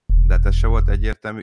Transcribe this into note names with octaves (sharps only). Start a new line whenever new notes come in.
E1